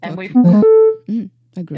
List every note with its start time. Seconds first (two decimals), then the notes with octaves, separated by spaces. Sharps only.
0.35 B3
0.44 F3
0.53 G#3
0.62 A4